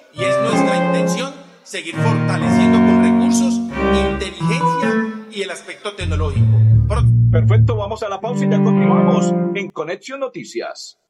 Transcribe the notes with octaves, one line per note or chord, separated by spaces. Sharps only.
C3 D5
F3 G#3 C#4 A4 C5 G5
C#5
A#2 D#3
F#2 A#3
C2 C#3 G#3 G4
E3
B4
A3
F1
A2
C#2
A#1
A2
D#1
D3 G3
F3